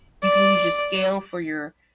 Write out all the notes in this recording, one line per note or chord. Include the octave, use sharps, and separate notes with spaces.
D5